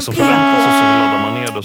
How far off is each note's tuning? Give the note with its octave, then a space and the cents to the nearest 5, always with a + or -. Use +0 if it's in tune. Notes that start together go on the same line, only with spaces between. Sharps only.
C#4 +0 E5 +0